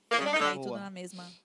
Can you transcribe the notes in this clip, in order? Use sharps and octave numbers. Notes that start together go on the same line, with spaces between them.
A#3
C#3
D4
D#4
D3